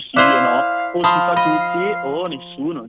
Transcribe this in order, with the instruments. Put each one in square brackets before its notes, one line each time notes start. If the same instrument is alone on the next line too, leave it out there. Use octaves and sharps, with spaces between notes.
[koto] E4 C5 G#5 [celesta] D5 D6 F#6 [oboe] F5
[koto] F3 [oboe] F5 [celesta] A5 B5 D#6
[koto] D#5 [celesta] B5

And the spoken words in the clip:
sì, io no, o si fa tutti o nessuno,